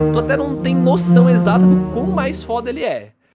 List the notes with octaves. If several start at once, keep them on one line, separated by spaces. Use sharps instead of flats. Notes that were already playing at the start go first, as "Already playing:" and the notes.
Already playing: D#2 D#3
F3
D#2 F3
F#3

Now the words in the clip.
Tu até não tem noção exata do quão mais foda ele é.